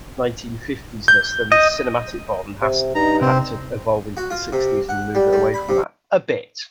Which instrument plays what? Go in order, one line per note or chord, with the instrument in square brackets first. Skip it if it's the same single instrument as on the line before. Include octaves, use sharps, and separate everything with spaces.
[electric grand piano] G6
[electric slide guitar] D#5
[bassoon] C3
[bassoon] G2 [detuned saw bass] D#4 [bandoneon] A#5
[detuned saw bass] C3 [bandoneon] C4
[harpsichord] F#4
F4
C3
F#5
G3
G3
B5
C3